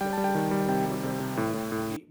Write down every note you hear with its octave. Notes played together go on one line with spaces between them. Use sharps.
G3 G5
G3 A5
G5
D#3
G3
C3 G5
G3
C3
C3
A2
A2
A2